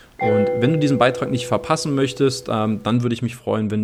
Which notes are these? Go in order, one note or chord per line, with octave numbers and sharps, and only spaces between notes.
F4 B4 G5 C7